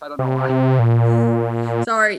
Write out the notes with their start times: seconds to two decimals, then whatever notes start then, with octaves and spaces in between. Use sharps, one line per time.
0.19 C3
0.49 C3
0.79 A#2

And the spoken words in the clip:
I don't know why. Sorry.